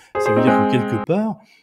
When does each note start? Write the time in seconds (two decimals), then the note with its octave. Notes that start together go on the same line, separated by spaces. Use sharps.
0.15 G#4 C5
0.26 G#4 C5
0.36 C4 D#4
0.47 G#3 C4